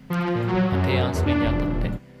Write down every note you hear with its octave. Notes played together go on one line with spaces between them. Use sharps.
F3
A#2
F#3
F#2
E2
D4
F1
D#1